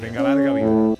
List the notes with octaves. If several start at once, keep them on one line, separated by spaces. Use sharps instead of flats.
C#4
A2